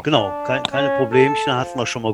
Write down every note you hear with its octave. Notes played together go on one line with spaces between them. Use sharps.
D4
C#4
A4
F3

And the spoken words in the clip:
genau, Kein, keine Problemchen. Da hatten wir schon mal